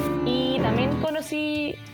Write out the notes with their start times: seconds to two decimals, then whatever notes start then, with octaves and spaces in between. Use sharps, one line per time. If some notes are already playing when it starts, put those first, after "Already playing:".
Already playing: D2 C#3 F3 D4
0.58 E2 B2 G#3 C#4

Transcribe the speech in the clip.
Y también conocí,